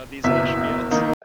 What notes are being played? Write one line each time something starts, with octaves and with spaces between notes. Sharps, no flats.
F#1 E2 B2 E5
D#3 A#3 D#4